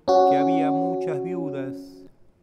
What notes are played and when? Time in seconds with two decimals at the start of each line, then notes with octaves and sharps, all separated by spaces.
0.08 C#4 F#4